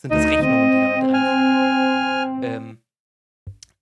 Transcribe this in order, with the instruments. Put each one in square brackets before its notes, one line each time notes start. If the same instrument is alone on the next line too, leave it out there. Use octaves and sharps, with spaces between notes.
[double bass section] D2 [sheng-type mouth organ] D#4 D#5
[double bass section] C4 [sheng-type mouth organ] D#5
[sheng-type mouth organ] G#5 F6